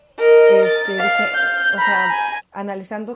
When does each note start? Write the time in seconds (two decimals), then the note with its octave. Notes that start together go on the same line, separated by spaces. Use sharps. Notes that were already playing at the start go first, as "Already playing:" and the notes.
0.19 A#4 D#5
0.65 A6
0.99 F5
1.34 G6
1.78 A#5 B5
2.11 G#5